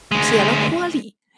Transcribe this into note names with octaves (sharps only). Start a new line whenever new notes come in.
D2 G#3